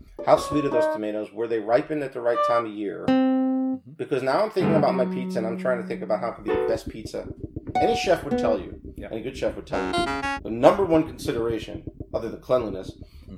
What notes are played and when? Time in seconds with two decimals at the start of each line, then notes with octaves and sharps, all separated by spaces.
0.19 D5
0.36 C#5
0.51 D5
0.71 D#4
2.35 D5
3.08 C4
4.60 E2 G2 D3 G3 A3 B3
4.87 F#3
6.48 F#4 A4 B4
7.75 F#5
8.31 B3
9.72 F#2
9.93 F4
10.06 C#3
10.22 C#4